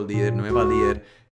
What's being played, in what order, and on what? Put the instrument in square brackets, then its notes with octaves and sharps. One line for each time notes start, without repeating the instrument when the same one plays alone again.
[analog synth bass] A#2
[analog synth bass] C#2 [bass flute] F#4